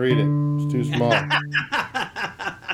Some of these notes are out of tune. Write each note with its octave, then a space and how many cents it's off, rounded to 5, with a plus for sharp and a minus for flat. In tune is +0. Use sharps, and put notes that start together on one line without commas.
D3 -5